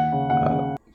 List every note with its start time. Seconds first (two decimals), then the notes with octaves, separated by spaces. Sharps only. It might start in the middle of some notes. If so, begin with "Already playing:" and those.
Already playing: D#2 F#5
0.12 C#3
0.30 D#2 F#5
0.49 C#3